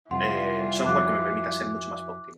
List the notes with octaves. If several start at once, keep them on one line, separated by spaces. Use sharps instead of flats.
F2 C3 E3 G3 F4 F#5 C6
F2 F3 F#4 D6 F#6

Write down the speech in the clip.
eh, software que me permita ser mucho más productivo.